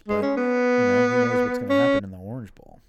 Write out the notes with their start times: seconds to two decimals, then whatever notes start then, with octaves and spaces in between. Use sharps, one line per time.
0.08 G#3
0.22 C#4
0.37 B3
1.70 C#4